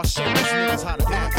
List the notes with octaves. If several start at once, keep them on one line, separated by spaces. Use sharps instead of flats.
D3
A#3
C4
A#3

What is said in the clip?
I show these niggas how to act.